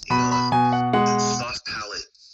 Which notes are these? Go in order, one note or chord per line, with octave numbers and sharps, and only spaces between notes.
B2 B5
B5
B2 G#5
F#5
G#3 F#5